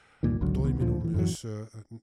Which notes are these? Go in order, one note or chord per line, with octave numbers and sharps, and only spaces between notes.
C#2 G2 A#2 D#3
G#1 C#2 D3 F#3
C2 D#3 B3
D2 A#2 D3 F3
A2 E3
F#2 E3 F#3